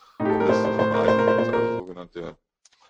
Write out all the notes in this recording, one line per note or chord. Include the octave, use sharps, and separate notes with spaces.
A2 D#4
G4
A4
A#4
A2 C5
C5
A2 C5
A#4
A2 C5
A#4
C5
A#2 C5
A#4